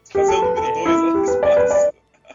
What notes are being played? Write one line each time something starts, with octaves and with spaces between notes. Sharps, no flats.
G4
A4
B4
A4
E4
G4
B4
D5
B4
D5